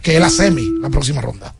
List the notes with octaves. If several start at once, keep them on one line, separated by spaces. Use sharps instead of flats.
E4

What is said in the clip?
Que es la semi, la próxima ronda.